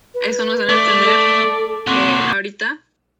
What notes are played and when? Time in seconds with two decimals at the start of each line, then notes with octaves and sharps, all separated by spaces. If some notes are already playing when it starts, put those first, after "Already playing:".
0.14 B4
0.69 A3 D5
1.05 A4
1.87 A#2 C4 F#4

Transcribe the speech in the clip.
Eso nos dan a entender eh, ahorita.